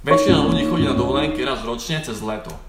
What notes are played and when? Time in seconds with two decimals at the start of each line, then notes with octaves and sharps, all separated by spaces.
0.11 D#4 C#5 C#6
0.28 C#2
0.46 A#3
0.61 D#4
0.79 C#2
0.96 C#2
1.13 D#4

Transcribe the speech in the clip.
Väčšina ľudí chodí na dovolenky raz ročne cez leto.